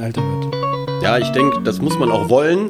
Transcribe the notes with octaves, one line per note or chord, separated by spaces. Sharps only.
C#3 A#4
C#3 B4
C#5
B4
C#3 B4
E5
A#3 E5
C#5
F#2
E3 B4
A#4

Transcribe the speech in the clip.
älter wird. Ja, ich denke, das muss man auch wollen